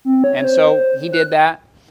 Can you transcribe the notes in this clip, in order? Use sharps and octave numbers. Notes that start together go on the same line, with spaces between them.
C4
C#5
C5
F#6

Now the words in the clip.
And so he did that.